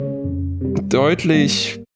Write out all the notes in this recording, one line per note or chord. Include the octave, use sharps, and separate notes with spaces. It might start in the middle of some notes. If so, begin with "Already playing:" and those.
Already playing: C#3 G#3 C#4
F2
C3 G3
A#1
G#2 G3 A#3